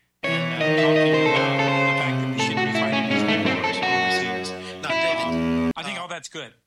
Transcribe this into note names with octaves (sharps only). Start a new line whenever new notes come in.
E3 C#5
D#3 D#5
E5
D#5
C5
A4
C#3 C5
A4
C5
C3
A2 A4
F#4
E4
C#4
G#2 C#4
A3
F#2 C4
A4
F#4
E4
E2